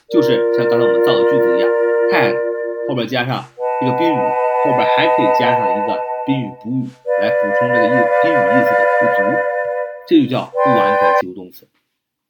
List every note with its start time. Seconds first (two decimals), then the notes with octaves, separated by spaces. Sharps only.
0.10 F4 A#4 D5
3.57 B4 D#5 F#5 A5
7.05 B4 D5 F5
10.54 B4 D5 G5 C6